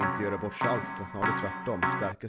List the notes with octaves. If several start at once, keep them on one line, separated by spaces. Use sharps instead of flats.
C3 F#3 C#4
C3 F#3 C#4
C3 F#3 C#4
C3 F#3 C#4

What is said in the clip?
inte göra bort sig allt utan snarare tvärtom. Stärka